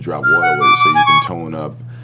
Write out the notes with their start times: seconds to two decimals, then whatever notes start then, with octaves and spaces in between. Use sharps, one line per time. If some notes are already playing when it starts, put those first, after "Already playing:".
0.23 F6
0.42 F#5
0.60 D6
0.80 D6
0.95 G#5
1.06 C#6